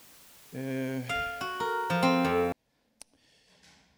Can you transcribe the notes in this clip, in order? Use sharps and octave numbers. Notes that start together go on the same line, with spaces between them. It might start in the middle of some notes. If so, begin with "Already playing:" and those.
F5
F#4
A#4
F3
C4
F2